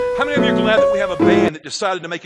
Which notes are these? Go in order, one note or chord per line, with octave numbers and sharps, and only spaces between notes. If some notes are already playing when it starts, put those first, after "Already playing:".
Already playing: B4
B2 F#3 A3
C#5
A2 F3 G#3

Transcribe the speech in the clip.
How many of you are glad that we have a band that decided to make